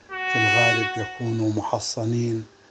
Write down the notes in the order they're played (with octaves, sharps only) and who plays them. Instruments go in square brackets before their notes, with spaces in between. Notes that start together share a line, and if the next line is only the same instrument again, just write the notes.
[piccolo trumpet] F#4